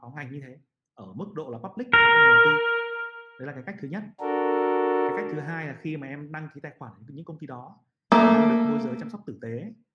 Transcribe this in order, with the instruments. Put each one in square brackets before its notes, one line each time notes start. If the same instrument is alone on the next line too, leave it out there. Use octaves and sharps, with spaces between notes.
[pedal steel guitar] A#4
[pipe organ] D4 F#4 A4 A#4
[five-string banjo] A3 A#3